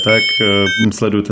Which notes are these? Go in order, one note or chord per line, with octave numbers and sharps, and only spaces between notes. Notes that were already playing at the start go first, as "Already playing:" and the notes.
Already playing: G7
C#7
C#7
G6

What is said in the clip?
tak, e, sledujú